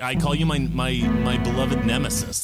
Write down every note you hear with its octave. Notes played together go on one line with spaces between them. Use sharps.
G#1 E3 F#3
F#2 A3 B3